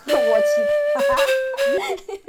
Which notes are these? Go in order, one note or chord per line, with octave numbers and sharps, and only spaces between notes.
D5
C#5
C#5
C5
C#5